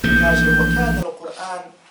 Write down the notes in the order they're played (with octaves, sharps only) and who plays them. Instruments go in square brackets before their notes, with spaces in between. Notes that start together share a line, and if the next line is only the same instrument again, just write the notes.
[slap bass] A#1 E3 A3 [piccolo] G6